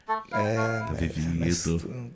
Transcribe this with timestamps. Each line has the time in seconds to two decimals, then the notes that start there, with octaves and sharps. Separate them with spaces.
0.08 A3 A4
0.32 E4 F5
0.44 G5
0.56 A3 F5
0.80 E4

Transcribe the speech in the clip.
É, tá vivido.